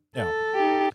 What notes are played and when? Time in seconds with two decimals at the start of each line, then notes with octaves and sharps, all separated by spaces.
0.16 A4
0.55 D#4 G4